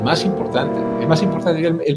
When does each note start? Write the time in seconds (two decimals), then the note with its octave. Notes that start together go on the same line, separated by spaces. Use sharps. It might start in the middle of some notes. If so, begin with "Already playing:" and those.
Already playing: D2 D3 F3 A#3 C4
0.36 F4
0.44 B2 G3 A#3 E4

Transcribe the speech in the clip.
más importante, el más importante, el,